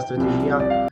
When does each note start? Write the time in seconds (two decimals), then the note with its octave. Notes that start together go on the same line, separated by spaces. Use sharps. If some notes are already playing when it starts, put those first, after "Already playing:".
Already playing: G5
0.16 C2 C3 F3
0.60 D5
0.70 F5